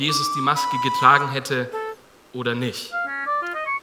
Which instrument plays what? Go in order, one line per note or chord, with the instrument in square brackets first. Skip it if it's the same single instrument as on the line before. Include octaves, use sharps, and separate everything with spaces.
[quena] D6
B5
A4
[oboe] F5
C#4
D5
F4
D#5
C#6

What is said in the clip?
Jesus die Maske getragen hätte oder nicht.